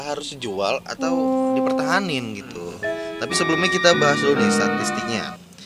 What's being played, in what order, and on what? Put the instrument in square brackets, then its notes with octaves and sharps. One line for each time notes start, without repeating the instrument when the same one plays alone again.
[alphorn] C4
[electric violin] E4 [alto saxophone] G#4 [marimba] E5 A6
[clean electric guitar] F2 F#4 [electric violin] D6 A#6
[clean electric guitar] A2 D3 B3 [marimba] F#4 [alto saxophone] B4
[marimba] G#3 [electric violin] F#4 D#5 [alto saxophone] A#4
[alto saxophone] F4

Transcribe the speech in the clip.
harus dijual atau dipertahanin gitu tapi sebelumnya kita bahas dulu nih statistiknya